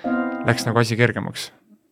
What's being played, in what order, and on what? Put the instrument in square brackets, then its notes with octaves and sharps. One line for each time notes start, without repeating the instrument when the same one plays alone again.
[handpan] B3 C4 E4 C5 D#5 F5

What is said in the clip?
läks nagu asi kergemaks?